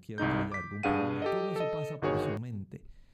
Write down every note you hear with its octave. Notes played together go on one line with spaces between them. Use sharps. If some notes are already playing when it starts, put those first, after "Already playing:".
C2 G#2 D#4 G6
D6 B6
G2 D4 G#4 F5 F#5 D#7
G4 A4 D#5
A4 D#5
G1 D#3 F#4 G#4 C#5